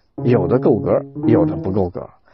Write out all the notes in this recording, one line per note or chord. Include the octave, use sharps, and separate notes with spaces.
C#3
D3
D#3
E3